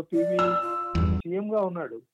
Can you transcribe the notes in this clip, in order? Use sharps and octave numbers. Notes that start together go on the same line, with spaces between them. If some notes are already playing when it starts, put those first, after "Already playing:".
D5
E6
F4
E2 G2